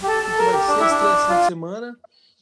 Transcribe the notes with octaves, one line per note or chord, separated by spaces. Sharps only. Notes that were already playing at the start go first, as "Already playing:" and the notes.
G4
A4
A4
A#4
G4
D4
E4
D4
F4